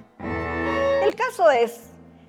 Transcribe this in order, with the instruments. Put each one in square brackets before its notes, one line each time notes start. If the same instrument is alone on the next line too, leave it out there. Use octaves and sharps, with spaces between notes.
[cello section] E2 E3 A4
[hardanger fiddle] C#5 A#5